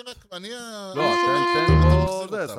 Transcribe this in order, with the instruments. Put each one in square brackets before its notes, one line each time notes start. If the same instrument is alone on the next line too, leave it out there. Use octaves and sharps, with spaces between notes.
[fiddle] F4
[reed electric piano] D#2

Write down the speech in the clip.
רק, אני לא, אני שולח תן, אותם, תן אתה מחזיר זה, אותם.